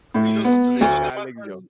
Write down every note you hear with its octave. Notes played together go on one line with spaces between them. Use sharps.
A2
B3
D2